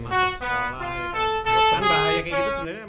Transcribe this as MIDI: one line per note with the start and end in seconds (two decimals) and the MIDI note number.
0.11 0.31 66
0.41 0.69 59
0.80 1.09 65
1.13 1.38 69
1.46 1.74 69
1.81 2.17 68
2.31 2.60 61